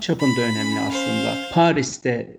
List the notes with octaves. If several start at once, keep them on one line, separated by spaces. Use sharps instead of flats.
B5
C#4
C5 F5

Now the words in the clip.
çapında önemli aslında. Paris'te